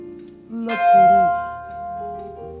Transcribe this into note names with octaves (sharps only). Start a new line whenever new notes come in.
F4 C5 F5